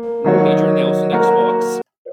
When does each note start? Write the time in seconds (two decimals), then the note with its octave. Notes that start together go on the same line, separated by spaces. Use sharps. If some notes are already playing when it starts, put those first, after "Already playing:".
Already playing: A#3
0.24 D#3 F#3 D#4 F#4 C#5
1.12 A#3 F#4 A#4